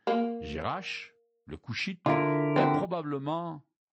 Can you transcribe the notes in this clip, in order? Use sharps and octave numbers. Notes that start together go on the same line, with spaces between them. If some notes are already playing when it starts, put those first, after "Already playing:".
A#3
D3 E4 F4 A#4
F3 B3 C4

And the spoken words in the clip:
Gérach, le Couchite, est probablement